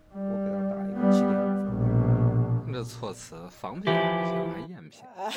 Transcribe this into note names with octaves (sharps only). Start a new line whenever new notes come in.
G3
G3 B3
A#1 B2
E3 F3 E4 G4